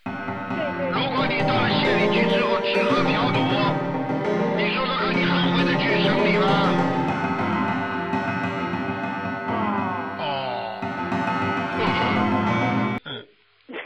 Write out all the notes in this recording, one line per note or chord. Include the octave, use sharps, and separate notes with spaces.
G2
G2
G2
F2
F2
C3 D#3
D#3 G3
D#3 G3
A#2
F2 G#2
D#3 G3
F3 G#3
F3 G#3
G3 A#3
G3 A#3
G3 A#3
C#3 F3
C3 D#3
A#2 C#3
C3 D#3
C#3 F3
D#3 G3
C3 D#3
D#3 G3
F3 G#3
G3 A#3
F3 G#3
F3 G#3
C#3 F3
C#3 F3
C#3 F3
C#3 F3
D#3 G3
F3 G#3
D#3 G3
F3 G#3
F3 G#3
D#3 G3
C#3 F3
C3 D#3
F2
G2
G2
F2 G#2
G2
G2
F2
G2
G2
G2
F2
G2
G2
G2
G2
F2 G#2
G2
G2
G2
F2
G2
G2
G2
G2
F2
G2
F2 G#2
F2 G#2
F2 G#2
G2 A#2
G#2 C3
A#2